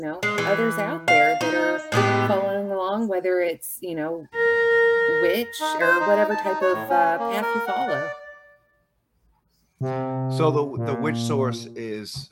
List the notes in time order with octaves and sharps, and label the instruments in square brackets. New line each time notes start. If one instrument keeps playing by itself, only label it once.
[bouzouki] G#3
E3
F5
D#4
A2 G#3 B3 G4
[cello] A#4
[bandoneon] D#4
C5
D#4
A5
D#4
C#5
A2
C#4
A#3
A#4
F#5
D5
[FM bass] C3
A#2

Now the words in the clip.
know others out there that are following along, whether it's you know witch or whatever type of uh, path you follow. So the the witch source is